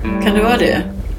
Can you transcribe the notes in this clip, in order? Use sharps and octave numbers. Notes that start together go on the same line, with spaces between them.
A2 G3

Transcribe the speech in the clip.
Kan det vara det?